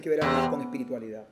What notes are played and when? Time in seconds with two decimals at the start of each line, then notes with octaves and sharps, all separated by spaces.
0.21 E2 C3